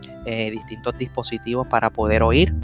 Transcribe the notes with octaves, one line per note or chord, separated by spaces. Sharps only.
D#2